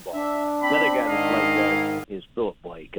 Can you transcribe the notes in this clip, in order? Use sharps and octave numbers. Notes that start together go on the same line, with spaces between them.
D4 E5
C4 B5
G#2 D#3 E4 D#5 F5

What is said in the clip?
ball. Another guy that's like that is Philip Blake.